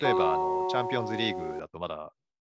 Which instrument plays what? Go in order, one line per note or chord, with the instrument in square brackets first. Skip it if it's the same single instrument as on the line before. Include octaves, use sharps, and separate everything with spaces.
[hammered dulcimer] F#3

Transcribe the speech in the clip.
例えば、あの、チャンピオンズリーグだとまだ